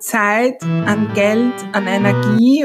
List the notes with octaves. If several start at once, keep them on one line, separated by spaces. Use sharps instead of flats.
E3
A2
G3
A#3
B2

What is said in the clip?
Zeit, an Geld, an Energie